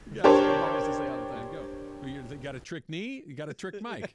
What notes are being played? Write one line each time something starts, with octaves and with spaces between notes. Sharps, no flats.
D4 G4 A#4 C5 C#5 A5